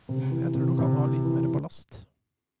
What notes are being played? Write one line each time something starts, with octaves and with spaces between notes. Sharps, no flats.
C3
E3
C3
C3
E3
E3